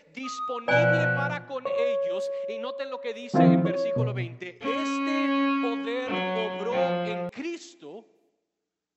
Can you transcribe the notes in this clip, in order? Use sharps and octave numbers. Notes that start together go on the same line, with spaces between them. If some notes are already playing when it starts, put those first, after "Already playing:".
D#6
B2 F3 D5 G#5 F#6
C#5
D#3 F3 C4 E4 F4
C#5
B2
C#4
F#3
F3